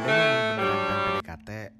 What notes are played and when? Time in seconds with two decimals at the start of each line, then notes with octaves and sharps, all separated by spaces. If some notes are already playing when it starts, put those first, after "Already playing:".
Already playing: A2 E3
0.08 A3
0.57 G2 F#3 G3